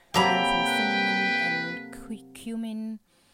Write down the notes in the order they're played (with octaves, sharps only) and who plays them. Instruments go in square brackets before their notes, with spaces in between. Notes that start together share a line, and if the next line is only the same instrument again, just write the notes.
[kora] C3 F#3 A#3 [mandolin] A4 A#5 B5 [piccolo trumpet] G5
[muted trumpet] B4